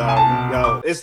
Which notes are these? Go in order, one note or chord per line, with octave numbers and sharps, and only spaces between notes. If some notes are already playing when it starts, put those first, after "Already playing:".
Already playing: C2
G#5
A5
B2
D6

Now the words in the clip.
uh, you know, it's